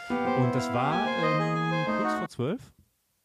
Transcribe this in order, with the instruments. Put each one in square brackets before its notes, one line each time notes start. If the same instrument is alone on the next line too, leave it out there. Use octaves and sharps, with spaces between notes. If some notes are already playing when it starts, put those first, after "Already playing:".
Already playing: [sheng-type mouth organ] F5
[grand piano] B3 [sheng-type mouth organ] G4
[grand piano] B3 [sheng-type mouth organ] C5
[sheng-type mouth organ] E4
F5
G4
[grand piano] A#3 [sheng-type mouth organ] G#5
[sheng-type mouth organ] C5
D#5
G#4
G#5
C5
[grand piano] A3 [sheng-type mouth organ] D#4
[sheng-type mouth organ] F#4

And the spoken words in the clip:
Und das war ähm, kurz vor zwölf.